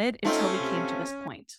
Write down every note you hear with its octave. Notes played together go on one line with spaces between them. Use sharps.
A3 C4 C#4 D#4 F4
C3